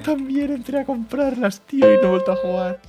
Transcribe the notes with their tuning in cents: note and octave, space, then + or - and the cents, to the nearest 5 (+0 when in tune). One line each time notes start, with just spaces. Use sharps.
C5 +20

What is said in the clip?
también entré a comprarlas, tío, y no he vuelto a jugar.